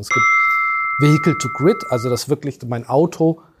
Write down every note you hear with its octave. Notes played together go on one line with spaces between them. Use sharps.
D6 E6 C7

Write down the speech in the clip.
Es gibt Vehicle to Grid, also dass wirklich mein Auto